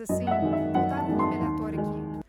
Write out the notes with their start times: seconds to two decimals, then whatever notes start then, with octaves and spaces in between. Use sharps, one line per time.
0.09 F#2 D#5
0.27 F#5
0.31 E5
0.42 D#3 G#3
0.53 E5
0.75 F#2 F#5
0.97 A5
1.08 D#3 G#3
1.19 C6
1.41 D#2
1.74 D#3 G#3